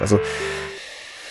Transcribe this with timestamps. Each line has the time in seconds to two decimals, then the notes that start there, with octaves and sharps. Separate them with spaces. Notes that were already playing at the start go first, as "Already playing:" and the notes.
Already playing: D2 D3 G3
0.13 A4
0.40 G4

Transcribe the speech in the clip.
Also,